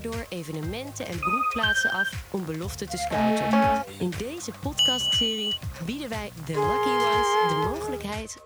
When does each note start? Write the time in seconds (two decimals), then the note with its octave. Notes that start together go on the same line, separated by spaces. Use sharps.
1.23 D#6
1.63 G6
2.90 F5
3.11 A3 D#5 G#5
3.53 C#4 C#5 G#5
4.79 F#7
6.55 G#4 A#4 C6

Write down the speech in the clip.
door evenementen en broedplaatsen af om beloften te scouten. In deze podcastserie bieden wij de Lucky Ones de mogelijkheid